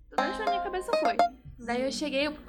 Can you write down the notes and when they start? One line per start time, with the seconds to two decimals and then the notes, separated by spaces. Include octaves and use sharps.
0.18 G#3 C4
0.47 F5
0.93 D#5
1.05 F5
1.19 F5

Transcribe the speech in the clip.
Pelo menos pra minha cabeça foi. Daí eu cheguei, o,